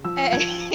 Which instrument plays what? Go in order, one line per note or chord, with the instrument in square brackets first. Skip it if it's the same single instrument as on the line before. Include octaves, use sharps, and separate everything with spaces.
[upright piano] F3 E6
F3 G#6